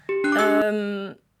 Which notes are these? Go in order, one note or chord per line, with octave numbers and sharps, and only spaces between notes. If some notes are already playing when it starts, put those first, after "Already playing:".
G4
D4 F#6
D6
G4 E6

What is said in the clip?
Ehm,